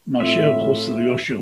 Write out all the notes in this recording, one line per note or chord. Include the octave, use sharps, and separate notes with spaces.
A2 C4 F4 E5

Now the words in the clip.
מאשר חוסר יושר